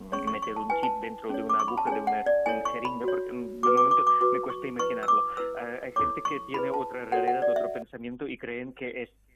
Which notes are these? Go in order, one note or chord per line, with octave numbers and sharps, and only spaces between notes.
C#4 G#4 C#5 C#6
C#6
C#6
A5
E4 B4 G#5
A5
C#4 G#4 C#5
D6
C#6
B5
A5
C#4 G#4 C#5 G#5
F#5
D5
E4 A4 C#5 G#5
C#6
B5
F#4 C#5
F#4 B4 D6
D6
D6
D6
F#4 B4 D6
C#6
E4 B4 C#6
E6
D6
E4 B4 E6
E4 A4 C#5 D6
C#6
E4 G#4 B4 B5
A5
F#4 A4 C#5 F#5
F#5
D5
E5